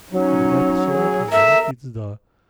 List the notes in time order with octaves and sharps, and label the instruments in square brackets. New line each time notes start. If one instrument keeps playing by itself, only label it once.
[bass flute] F#3 [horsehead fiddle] C#4 D#4
[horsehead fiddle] G#4
[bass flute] A4 [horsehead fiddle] A#4 [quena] E5